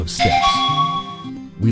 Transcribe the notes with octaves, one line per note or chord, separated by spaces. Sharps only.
F5
G5
C#6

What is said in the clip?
of steps. We